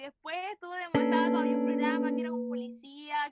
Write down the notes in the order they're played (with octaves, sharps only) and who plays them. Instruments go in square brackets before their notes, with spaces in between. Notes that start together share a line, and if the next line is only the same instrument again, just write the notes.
[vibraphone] A#3 B4 [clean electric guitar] C#4 D4 A4